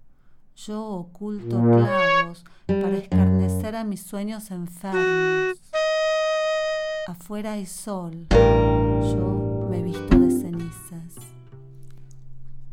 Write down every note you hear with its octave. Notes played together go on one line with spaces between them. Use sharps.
A#2
C#5
G3
F#2
F#4
D#5
A1 G2 G3 A#4
C4 F4